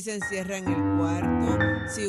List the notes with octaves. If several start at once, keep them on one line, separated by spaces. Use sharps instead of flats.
A#6
G2
E2
G#2
A6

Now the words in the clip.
se encierra en el cuarto, si